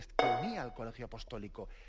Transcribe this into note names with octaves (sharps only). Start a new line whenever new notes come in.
F#5